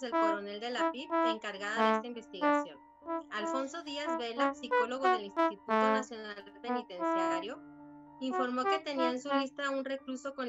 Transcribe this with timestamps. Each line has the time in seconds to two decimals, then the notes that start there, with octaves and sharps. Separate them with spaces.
0.12 E4
0.78 E4
1.11 E4
1.77 A3
2.41 D4
3.07 E4
3.40 E4
4.06 E4
4.39 C#4
4.71 B4
5.04 F#4
5.37 E4
5.69 A3
6.68 B3
7.00 E4
8.32 F#4
8.65 G4
8.98 E4
9.30 C#4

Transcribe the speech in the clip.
del coronel de la PIB encargada de esta investigación. Alfonso Díaz Vela, psicólogo del Instituto Nacional Penitenciario, informó que tenía en su lista un recluso con